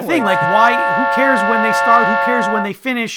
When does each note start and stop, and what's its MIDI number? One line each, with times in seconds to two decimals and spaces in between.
0.19 2.63 73
0.19 2.63 77
0.19 2.63 81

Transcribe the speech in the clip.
the thing. Like, like, why? Who cares when they start? Who cares when they finish?